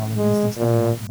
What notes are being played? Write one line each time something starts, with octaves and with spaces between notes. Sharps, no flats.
G#3
A#2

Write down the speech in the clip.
ale nie jestem w stanie wam tu w